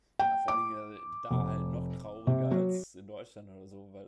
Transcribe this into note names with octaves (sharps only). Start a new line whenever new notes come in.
G5
D6
F1
C3
F#3